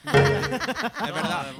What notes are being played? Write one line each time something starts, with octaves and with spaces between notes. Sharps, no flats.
C#3 A#4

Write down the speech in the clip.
Vaya. Es verdad.